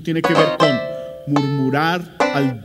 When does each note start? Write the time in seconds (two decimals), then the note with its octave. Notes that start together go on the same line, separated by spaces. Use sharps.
0.24 B3 B4 C#5
0.35 C4 D#4 F4 C#5 D#5
0.60 C5 D5 E5
1.36 A4
2.20 C4 D4 B4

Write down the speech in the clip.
tiene que ver con murmurar al